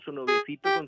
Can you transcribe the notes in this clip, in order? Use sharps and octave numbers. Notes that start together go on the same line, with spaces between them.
G#4
G4